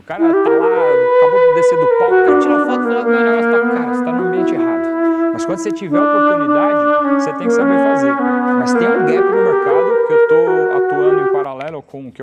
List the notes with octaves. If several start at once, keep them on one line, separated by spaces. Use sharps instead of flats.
E4
G4
A#4
A#4
B4
A#4
F#4
D4
D4
B3
A#3
A#3
B3
F#4
E4
E4
D4
D4
C#4
A#3
C#4
B3
A#3
F#4
G4
A#4
G4
B4
A#4
A#4
A#4
F#4
G4